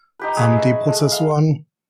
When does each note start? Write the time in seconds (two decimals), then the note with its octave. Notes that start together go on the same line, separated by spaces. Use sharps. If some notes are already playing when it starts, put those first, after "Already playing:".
0.19 D#4 G4 B4
0.37 G#4 B4 C#6
0.57 E5
0.88 G#3 A3
1.12 F5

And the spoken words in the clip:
AMD-Prozessoren,